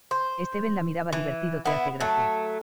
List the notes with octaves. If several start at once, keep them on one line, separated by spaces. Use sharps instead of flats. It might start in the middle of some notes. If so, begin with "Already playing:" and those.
C5
E3
B3 E4
F#3 A3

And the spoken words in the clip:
Steven la miraba divertido, ¿te hace gracia?